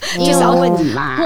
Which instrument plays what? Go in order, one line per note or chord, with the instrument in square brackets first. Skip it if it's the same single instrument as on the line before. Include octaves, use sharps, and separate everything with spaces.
[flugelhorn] F3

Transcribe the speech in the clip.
就是要问你嘛。